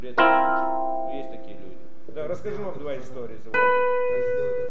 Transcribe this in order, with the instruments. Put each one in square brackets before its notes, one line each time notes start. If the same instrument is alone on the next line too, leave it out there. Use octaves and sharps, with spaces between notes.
[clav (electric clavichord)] C4 E4 F4 A#4
[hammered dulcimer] B4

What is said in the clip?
редких случаях. Но есть такие люди. Да, Как расскажу вам два истории, если вы хотите. Как сделать?